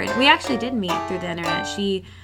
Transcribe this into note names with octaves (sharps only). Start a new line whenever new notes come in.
F#3 A3 C5
F#3 A#3
A3 E4 G4 G#4
D3 D4 G5